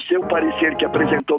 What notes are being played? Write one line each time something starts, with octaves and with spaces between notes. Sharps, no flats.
D2 D3 G#3 D#4 G4 A#4
G#4 C5
F4
F4 G#4
D2 C3 G3 G4 A#4